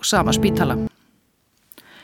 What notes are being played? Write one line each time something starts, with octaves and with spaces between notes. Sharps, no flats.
F#1 C#2 E3 A3